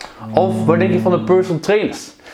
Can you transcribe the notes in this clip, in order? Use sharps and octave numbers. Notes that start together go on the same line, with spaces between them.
A2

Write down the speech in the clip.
Of wat denk je van de personal trainers?